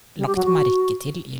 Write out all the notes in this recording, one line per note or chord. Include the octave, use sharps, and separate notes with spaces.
G3
G4
F#3
F#4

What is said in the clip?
lagt merke til i